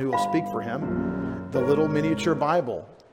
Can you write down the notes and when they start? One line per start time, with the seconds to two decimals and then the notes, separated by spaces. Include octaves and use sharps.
0.13 G1 F5 B5
0.82 D#1 A#1 F#2
1.55 F1 G#2 A#4 C#5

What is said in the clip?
who will speak for him, the little miniature Bible